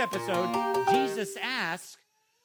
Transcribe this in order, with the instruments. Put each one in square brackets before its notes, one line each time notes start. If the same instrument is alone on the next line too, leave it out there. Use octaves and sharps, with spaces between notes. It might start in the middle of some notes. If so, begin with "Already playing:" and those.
Already playing: [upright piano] C6
[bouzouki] A#2
[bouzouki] A#3 [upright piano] C6
[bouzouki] G4 [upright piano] A#5
[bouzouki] G4 [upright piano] A#5
[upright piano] G5
[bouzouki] D#3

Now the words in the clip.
episode, Jesus asked,